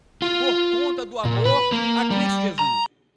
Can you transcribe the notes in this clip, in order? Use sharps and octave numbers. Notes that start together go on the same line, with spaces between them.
F4
A#2
B4
A#3
G3
A#5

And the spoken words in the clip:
por conta do amor a Cristo Jesus.